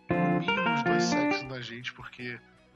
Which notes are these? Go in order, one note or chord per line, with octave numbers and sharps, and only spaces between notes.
D3 F3 C4 F4
A#4
C5
A#3 A#4
F3 A#3 F4
D4
G4